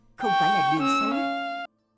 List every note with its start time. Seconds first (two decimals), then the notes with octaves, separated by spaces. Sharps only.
0.23 G5 C#6
0.81 C#4 E6
1.15 F5